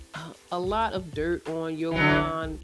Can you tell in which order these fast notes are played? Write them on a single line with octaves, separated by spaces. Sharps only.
E3 F#3 D3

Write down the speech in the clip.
a lot of dirt on Yohan.